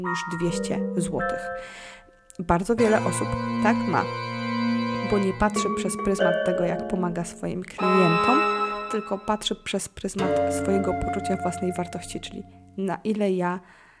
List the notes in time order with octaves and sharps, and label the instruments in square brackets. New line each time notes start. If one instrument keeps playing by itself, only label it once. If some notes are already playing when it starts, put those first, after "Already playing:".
[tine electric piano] A#5 B5 C#6 D#6 F6 A#6
G3 A#4 B4
C5 F5 E6 G6 A6
[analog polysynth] A#2 B4 C5 B6 C#7 D7
[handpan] G#3
[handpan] A3 [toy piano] G#4
[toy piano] G#4
C5 C#5 D#5
[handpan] F4 G#4
A3
[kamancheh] G#3 E6
[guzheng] F#2 D3 [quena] F5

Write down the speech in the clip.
niż 200 zł. Bardzo wiele osób tak ma, bo nie patrzy przez pryzmat tego, jak pomaga swoim klientom, tylko patrzy przez pryzmat swojego poczucia własnej wartości, czyli na ile ja